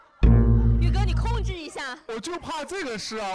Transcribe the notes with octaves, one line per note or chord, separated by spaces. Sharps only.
A1 A#2